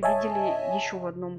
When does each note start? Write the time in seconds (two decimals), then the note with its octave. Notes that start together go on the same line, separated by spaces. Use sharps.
0.03 C#5 D#5 E5 G#5 A5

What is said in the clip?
видели еще в одном